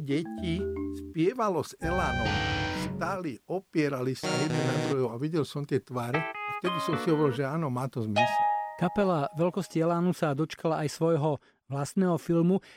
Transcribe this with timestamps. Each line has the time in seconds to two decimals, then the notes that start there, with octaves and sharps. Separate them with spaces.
0.11 E4
0.25 A3
0.38 E2
0.59 G4
0.76 D4
1.84 F1 C2 F#2 F#3 G5
2.25 C#2 G#2 D3 D#4 B4
2.75 G1 G#2 C#3 F#3
4.23 D#3 F#3 F6
4.50 B2 D#3
6.14 E4 G4 A4
6.35 G#4
6.65 C#4 D#5 C6
6.93 A#3 D4 F#4 A4 B4
7.07 A#3 A4 B4
8.16 D#5 G#5 A#5